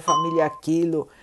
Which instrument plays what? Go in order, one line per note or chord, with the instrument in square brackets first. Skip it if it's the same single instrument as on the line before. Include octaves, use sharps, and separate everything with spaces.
[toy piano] C6